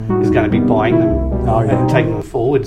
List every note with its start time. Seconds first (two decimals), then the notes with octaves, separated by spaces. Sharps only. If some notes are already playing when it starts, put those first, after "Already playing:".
Already playing: A2
0.09 G3 D#4 F#4
0.30 E2
0.50 C3 D#3 G3 B3
0.71 C3
0.90 D#3 A3 E4
1.10 C2
1.31 B2 G3
1.51 B2
1.71 G3 C4 D#4
1.92 D#3